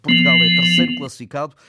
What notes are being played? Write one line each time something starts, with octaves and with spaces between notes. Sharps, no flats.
F3 B3